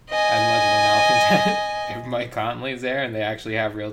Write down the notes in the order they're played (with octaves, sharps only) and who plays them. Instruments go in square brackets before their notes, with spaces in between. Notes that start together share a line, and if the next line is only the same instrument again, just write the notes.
[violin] D#5 G#5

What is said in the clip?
as much of a malcontent if Mike Conley is there and they actually have real